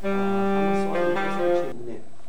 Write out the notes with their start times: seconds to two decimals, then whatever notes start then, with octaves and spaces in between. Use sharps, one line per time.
0.03 G3
0.93 F3
1.15 G3
1.38 F3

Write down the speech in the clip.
اما سوال اینجاست که چگونه؟